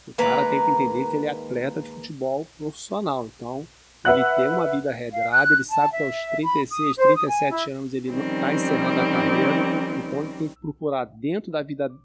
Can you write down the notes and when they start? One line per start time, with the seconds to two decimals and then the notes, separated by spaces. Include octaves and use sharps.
0.18 D#2 G#3 A#3 B4 A#5
4.05 B4 E5 F#5 F#6
5.11 F5
5.32 F#6
5.69 A5
5.92 E5
6.45 B5
6.70 D#6
6.97 C5
7.16 D#6
7.28 G#5
7.51 E4
8.10 D#3 F3 G3 C4 C#4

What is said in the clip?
O cara tem que entender que ele é atleta de futebol profissional, então ele tem uma vida regrada, ele sabe que aos 36, 37 anos ele está encerrando a carreira, então ele tem que procurar, dentro da vida